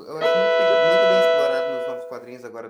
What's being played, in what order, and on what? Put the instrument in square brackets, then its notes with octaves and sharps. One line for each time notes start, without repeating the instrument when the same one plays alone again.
[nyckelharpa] B4 E5